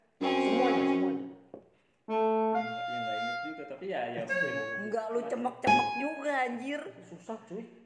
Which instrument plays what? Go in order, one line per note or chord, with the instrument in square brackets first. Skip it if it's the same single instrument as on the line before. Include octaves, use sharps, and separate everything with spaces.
[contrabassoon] F#2 [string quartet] C4 C#4
[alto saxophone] A3
F5
C#5
[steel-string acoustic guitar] G#5